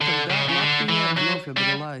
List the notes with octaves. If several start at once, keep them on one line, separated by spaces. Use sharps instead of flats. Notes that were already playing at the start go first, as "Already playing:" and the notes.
D3
C#3
C#3
D3
E3
F#3
G3